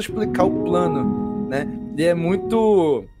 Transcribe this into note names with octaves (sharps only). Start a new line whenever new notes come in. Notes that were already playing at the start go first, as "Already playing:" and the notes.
F#4
B3
D#4
G#4
G#4
B3
G#3
G#3
G#3
B3
A3
A3
A3
F#4
F#4
A3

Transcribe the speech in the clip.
a explicar o plano, né? E é muito